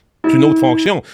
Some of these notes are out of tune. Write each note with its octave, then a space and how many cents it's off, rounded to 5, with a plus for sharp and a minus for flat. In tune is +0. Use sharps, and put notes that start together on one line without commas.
E4 -40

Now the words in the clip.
C'est une autre fonction.